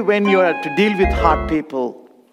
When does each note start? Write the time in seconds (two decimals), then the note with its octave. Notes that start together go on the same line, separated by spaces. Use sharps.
0.25 C#4 D5 C6 D7
0.44 G#5
1.03 G1 C#2 F5 C7
1.17 A4 C#5 E5
1.29 F4 C5 C#6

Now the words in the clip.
when you are to deal with hard people,